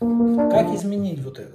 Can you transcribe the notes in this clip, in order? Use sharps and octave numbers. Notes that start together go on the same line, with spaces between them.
A#3
A#3
D4
F3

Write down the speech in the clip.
Как изменить вот это?